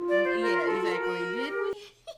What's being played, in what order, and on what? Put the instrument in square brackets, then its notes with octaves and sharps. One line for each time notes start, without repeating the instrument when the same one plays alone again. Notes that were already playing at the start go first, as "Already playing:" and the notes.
Already playing: [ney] F4
[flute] D5
C5
A#4
A4
A#4
[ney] G4